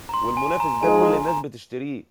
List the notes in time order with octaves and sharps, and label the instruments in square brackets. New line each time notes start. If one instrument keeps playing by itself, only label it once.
[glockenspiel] A#5
C6
G#5
A#5
[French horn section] F3 G#3 D#4 G#4 D#5 [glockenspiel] G#5
[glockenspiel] A#5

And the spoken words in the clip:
والمنافس ده كل الناس بتشتريه.